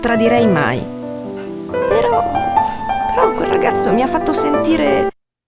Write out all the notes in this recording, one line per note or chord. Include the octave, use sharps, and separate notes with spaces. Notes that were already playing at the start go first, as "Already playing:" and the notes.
Already playing: E4
E5
B2
D5
B2
B4
D4
B3
D4
G3
E3
F2
B4
C5
E1 D5
E2 F5
E1 G5
D2 A5
D2
G5
D2
B3 A4
F3 G4
G2 G4
B3 F4
F4
E4
G4
E4
A4
A2 D5
C5
A2
G4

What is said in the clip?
tradirei mai. Però. però quel ragazzo mi ha fatto sentire